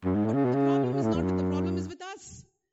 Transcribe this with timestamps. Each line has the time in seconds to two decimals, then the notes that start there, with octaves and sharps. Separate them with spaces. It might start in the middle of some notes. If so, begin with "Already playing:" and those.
0.05 F#2
0.15 G#2
0.25 A2
0.34 C#3
0.45 B2
0.54 C#3
0.84 B2
0.93 C#3
1.03 A2
1.14 E2
1.23 F#2